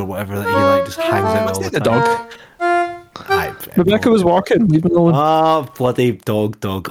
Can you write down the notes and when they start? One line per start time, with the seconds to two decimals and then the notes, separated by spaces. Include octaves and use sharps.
0.45 A#4
0.54 C#4 C#5
0.98 E4
1.07 F4
1.14 G4
1.23 A3 A4
1.91 A#3 A#4
2.61 F4 F5
3.29 G4 G5